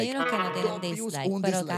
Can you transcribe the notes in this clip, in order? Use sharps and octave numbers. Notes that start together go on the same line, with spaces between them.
E3
B3
D#3
F#3
D#3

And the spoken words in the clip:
Hay unos que no tienen Dos views, dislike, un pero dislike.